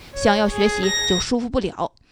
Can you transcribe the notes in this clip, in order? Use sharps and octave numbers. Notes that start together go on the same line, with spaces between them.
C#5
G#4
A#6